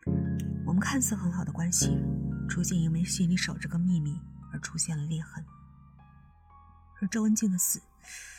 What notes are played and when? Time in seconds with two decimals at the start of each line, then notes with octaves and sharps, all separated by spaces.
0.07 F2 C#3 F3 G#3
1.81 C#2 C#3 E3 G3 A#3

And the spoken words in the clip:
我们看似很好的关系，逐渐因为心里守着个秘密而出现了裂痕。而周文静的死，